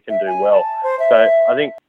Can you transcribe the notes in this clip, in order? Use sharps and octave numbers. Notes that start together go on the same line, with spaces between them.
E5
G#5
A5
C5
E5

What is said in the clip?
can do well. So I think